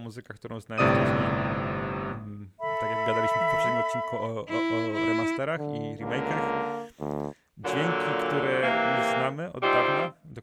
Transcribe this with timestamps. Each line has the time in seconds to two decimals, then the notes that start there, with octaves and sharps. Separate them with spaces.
0.78 G1 A2 C3 D5 D#6 D#7
2.60 A4 E5 B5
4.49 E4
4.94 E4
5.58 D3
6.00 C#2 D3 A#3
7.00 D2
7.65 A#2 D3 F#3
8.62 C3 E3 A#3
9.62 G#2 C3 G3 C4 D#4 F4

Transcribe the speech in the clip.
muzyka, którą znałem wcześniej, tak jak gadaliśmy w mhm. poprzednim odcinku o, o, o remasterach i remake'ach, dźwięki, które już znamy od dawna, do